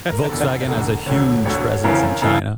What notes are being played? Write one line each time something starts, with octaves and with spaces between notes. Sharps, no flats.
A#4
F1 E2 D3 A4
F1 E2 D3 A#4
E1 D2 D3 C#5
E1 D2 D3 C#5
G1 F2 C#3 E3 A#4
C#3 E3 A4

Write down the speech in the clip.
Volkswagen has a huge presence in China.